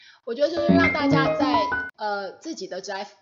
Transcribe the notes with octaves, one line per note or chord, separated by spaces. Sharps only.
D5
F#2
C7
C#4
D#3
D#5
D4
B5
F#6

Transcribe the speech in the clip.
我觉得就是让大家在呃自己的职业